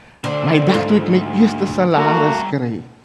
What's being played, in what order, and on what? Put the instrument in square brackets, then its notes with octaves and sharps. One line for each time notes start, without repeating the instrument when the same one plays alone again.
[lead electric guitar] D2 C5 [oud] D3
[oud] G#2 F4
[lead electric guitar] G3 A#5 [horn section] A3 A#3 F#4